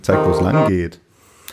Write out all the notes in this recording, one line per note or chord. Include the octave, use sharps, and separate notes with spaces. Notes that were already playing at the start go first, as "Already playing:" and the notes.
F2 C3 D#3
C3 D#3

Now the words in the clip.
zeigt, wo es lang geht.